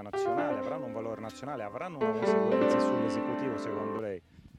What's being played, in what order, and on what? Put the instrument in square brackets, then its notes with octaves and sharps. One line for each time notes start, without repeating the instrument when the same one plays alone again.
[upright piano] G4
F4
D4
C4
A3
G3
A3
C4
D4
C4